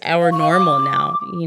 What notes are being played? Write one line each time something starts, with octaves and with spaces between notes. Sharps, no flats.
F5
C#6
F5
D6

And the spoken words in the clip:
our normal now, you